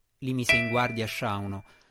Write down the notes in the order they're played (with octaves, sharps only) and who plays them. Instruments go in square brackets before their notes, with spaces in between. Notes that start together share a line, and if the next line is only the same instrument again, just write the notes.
[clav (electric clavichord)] E5 [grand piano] D7